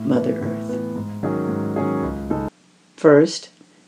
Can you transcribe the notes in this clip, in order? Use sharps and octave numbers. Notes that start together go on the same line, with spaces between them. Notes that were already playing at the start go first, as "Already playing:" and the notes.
Already playing: A2
E3 B3
A2
E3 B3
G#2
D#3 F#3 C#4 G#4
G#2
D#3 F#3 C#4 G#4
C#2
C#3 G#3 D#4 A4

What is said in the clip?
Mother Earth. First,